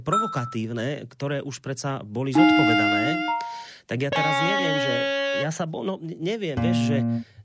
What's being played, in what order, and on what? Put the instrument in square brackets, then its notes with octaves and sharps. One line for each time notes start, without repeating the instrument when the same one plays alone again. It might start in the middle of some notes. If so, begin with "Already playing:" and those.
[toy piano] E6
[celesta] D#4 [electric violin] F5
[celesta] A#5
[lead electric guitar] C#5 G#5
[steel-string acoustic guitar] A#2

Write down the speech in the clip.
provokatívne, ktoré už predsa boli zodpovedané. Tak ja teraz neviem, že ja sa, no, neviem, vieš, že